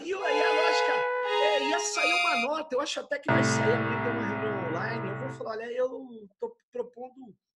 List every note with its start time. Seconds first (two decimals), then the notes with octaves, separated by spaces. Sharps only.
0.21 A4 B4 F5 G#5
1.25 G#4 A#5
1.96 F5 D#6 D7
3.28 C2 A2